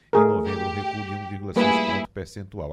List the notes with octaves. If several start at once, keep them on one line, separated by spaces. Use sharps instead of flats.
A3 G#4 A#4
G4
G3 A3 A#3 E4 G#4 B4